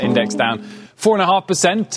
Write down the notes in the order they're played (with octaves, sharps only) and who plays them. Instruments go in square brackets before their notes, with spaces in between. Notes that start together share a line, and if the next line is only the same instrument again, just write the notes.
[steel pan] G#3 B3 D4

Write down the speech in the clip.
index down 4.5%.